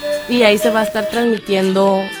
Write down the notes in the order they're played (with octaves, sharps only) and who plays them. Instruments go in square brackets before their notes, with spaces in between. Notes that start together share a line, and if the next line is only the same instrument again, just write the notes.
[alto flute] D5
D#5
D#5
D#5
D#5